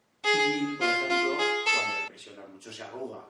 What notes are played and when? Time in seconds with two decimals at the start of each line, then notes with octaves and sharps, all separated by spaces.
0.24 G#4
0.81 F4
1.10 F4
1.39 G#4
1.66 A4